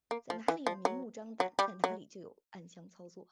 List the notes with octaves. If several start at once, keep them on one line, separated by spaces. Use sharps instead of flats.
A#3
F3
E3
F3
F#3
F#3
G3
F#3